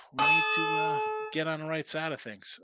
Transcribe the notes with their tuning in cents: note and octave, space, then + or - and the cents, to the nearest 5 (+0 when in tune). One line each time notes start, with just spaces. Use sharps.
A4 -35 D#6 -15